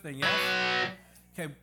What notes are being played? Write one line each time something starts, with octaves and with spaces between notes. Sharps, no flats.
F#3 B4